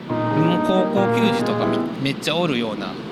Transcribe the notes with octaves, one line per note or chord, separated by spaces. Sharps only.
A#2 D#4
G3 C#4 G#4
G2
G3 A#3
A#2 A#3
G3 B3
A#2 G#3
G3 B3 E4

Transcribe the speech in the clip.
もう高校球児とかみめっちゃおるような。